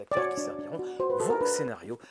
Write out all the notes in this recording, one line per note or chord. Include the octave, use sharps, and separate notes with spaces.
D5
F#4 C#5
D4
D4
F#4
F#4 C5
B4
F#4 A4
A#4
D4 B4